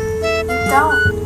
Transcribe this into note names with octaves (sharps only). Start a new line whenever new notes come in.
E5
F5
F#6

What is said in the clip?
Então,